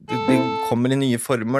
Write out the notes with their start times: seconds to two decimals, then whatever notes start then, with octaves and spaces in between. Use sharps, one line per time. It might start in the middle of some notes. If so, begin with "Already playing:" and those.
0.10 A4
0.28 C4 E4